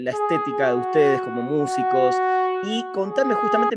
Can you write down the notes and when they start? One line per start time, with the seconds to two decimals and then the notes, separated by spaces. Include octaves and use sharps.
0.13 G#4
0.61 F#4
1.60 F#4
3.06 G#4